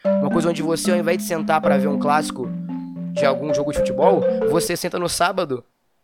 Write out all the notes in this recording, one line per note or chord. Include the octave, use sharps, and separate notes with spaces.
G3 D5
A#3
D4
G#3
G#3
G#3
G3 C5
B3
D4
F3
C4
F3
D5
A#3 C#5
C#4 D5
G3 C5
F#3 B4
C5
A3
A4